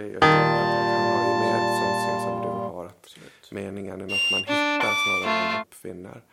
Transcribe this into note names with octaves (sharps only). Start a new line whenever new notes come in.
A#2 D#3 G3 F4 A5
F7
D4
D6
A3 F4